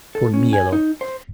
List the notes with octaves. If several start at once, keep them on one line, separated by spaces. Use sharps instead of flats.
A4
C#4
G#5
D#4
C5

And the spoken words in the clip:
por miedo.